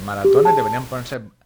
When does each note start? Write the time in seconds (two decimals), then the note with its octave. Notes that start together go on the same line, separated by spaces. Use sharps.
0.25 G4
0.35 G#4
0.45 A5